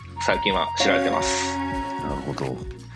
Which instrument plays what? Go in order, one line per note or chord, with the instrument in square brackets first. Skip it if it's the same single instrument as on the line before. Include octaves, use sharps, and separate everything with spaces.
[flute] A#5
[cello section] C#4 [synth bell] F#4 C#5 F5
[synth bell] F#4 [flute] A#5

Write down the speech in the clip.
最近は知られてます。なるほど。